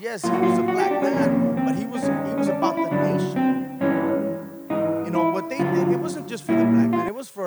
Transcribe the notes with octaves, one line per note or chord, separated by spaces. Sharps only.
A2 F#3 A#3 F4
F#4
F4
F#4
G4
D4
C#4
F2 C3 D#3 G3 A#3 C#4
C4
C4
G2 D#3 G#3 C#4
C#4
D4
E4
E4
G2 D3 F#3 D4
C4
G2 E3 G#3 C#4
G#2 E3 G#3 D#4
E4
G2 D3 F#3 F4
A#2 G3 A#3 E4
F4